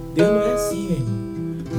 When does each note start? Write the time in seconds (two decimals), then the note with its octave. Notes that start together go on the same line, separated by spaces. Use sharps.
0.19 G#3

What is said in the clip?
Deus não é assim, meu irmão.